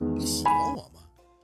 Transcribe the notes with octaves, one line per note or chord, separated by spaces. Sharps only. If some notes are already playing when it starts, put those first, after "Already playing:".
Already playing: E2 D#3 G#3 B3
G#5 B5